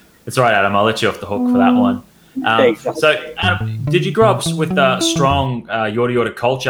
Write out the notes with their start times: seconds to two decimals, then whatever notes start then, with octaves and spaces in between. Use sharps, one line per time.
1.36 B3
3.43 G2
3.61 A2
3.87 D3
4.22 B2
4.46 E3
4.71 F#3
5.01 E4
5.16 E3
5.31 F2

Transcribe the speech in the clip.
it's all right, Adam. I'll let you off the hook for that one. Um, Exactly. so, um, did you grow up with a strong uh, Yorta Yorta culture?